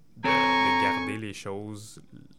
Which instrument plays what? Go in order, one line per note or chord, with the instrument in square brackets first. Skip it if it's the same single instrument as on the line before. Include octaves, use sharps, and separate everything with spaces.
[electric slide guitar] C4 A4 C#5 [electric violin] G#5 C#6 [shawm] A#5